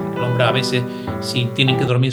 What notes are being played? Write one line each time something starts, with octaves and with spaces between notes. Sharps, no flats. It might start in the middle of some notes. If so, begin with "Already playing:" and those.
Already playing: A2 E3 G3
B4
B2 G3
A2 G3
A2 E3 G3 G4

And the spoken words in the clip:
En el hombro a veces, si tienen que dormir